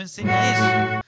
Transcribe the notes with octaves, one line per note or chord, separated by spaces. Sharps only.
A2 F#3 F#4